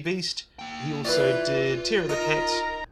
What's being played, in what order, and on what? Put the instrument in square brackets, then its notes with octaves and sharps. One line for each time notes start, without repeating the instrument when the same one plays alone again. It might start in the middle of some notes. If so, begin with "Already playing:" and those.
[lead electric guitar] A#3 G5
[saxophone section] E3 [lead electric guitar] F4 [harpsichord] B4 D5
[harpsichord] D#4 [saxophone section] A#4 [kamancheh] A#5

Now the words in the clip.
Beast. He also did Terror of the Cats,